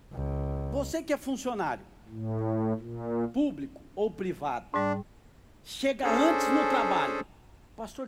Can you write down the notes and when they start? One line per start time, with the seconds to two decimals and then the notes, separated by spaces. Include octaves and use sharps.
0.13 C#2
2.09 A2
2.79 A#2
4.74 G#2 G3 D4
6.04 C#4 D4 G#4 A4 C5